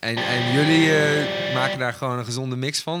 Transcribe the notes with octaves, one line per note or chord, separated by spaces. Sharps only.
F3 G3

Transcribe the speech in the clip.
En, en jullie eh, maken daar gewoon een gezonde mix van?